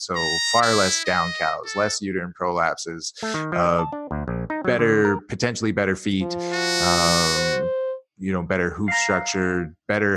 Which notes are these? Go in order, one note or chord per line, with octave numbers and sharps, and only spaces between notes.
A#5
E4
D#5
A4
A3
D#3
F3
D#5
A5
D4
D2
A#1
D#4
F#3
D3
A#4
F3
F#4
C5
F5 A#5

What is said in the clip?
So far less down cows, less uterine prolapses, uh, better potentially better feet, um, you know, better hoof structure, better